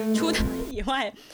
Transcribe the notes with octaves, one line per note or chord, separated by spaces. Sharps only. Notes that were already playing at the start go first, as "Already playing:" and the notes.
Already playing: A3
B2 G#3
F2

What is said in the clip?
除他以外，